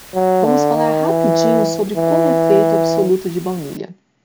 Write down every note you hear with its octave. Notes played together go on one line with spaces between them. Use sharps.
F#3
D3
D#3
E3
E3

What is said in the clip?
Vamos falar rapidinho sobre como é feito o absoluto de baunilha